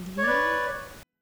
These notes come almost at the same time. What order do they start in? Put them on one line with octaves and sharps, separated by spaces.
C#5 D5 B4